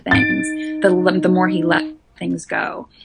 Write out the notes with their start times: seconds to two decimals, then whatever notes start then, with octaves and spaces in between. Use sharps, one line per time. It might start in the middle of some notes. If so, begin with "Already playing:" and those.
0.11 D#4 A6 D7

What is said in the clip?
things, the, the more he let things go.